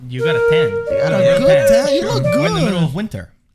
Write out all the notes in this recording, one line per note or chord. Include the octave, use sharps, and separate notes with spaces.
A#4
D5
C#5
D5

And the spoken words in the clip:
You got a 10. You got a real good 10. You look We're in the middle of winter.